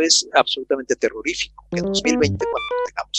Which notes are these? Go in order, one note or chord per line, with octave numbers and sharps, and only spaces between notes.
F3
G3
B3
G2
A#4
D6
B4